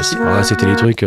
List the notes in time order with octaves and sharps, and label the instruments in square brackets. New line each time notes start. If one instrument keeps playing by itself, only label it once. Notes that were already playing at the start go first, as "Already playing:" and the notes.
Already playing: [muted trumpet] F#4
[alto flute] A3
A#3
A#3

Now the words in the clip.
acier. Alors là, c'était les trucs.